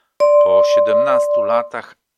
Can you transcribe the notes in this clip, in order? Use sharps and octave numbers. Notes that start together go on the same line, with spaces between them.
D5 C6